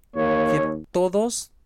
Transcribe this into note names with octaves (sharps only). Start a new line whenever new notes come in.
D#2 A#3 C#5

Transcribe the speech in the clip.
que todos